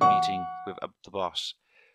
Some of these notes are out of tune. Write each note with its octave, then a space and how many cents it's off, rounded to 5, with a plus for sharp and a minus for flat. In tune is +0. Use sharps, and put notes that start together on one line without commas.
F#5 -10 C#6 +30